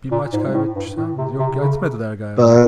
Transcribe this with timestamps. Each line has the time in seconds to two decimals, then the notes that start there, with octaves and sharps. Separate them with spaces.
0.11 A#2
0.33 G#2
0.54 A2
0.75 G2
0.97 A2
1.18 C3
1.39 C3
1.61 C#3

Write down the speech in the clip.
Bir maç kaybetmişler mi? Yok ya etmediler galiba.